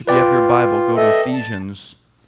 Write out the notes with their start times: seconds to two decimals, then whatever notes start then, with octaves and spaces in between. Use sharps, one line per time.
0.07 F4 B4 D5 G5
0.96 A4 D#5 E5
1.33 A5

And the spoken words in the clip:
If you have your Bible, go to Ephesians